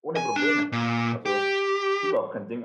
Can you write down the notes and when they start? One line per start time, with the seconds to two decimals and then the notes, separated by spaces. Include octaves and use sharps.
0.16 G#5
0.36 D4
0.72 A#2
1.26 G4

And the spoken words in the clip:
ohne Probleme. Also überhaupt kein Ding.